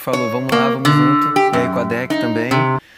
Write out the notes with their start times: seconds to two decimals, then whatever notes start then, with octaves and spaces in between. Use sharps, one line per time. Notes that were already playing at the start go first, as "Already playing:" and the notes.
0.13 C#5
0.52 A#3
0.85 D3
1.36 G4
1.53 F#2
2.10 D#4
2.51 C3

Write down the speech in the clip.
falou, vamos lá, vamos junto. E aí com a DEC também,